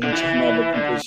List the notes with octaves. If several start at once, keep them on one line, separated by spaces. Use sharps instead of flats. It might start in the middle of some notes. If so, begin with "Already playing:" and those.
D3
E3
D3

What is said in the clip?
gente renova com preço